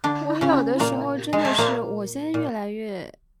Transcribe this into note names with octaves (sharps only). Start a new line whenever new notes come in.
D3 D4
C#3 C#4
A#2 A#3
G#3
A3
A#2 A#3
A#2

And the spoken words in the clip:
我有的时候真的是，我现在越来越